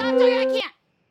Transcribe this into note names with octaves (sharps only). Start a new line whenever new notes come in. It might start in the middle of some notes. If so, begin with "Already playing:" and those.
Already playing: C4
B4
C5